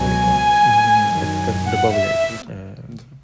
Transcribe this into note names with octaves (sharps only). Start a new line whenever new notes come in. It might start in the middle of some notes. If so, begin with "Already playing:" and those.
Already playing: C#2 B2 F#3 G#5
F#2 D#3 F#3
F#5
E5